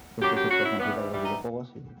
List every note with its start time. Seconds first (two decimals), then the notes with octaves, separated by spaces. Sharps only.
0.20 F#2 F#3 G4
0.35 G4
0.50 F#2 F#3 F#4
0.64 E4
0.79 G2 E3 G3 B3
1.09 G2 E3 G3
1.23 D#4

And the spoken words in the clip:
este sector complicado de los videojuegos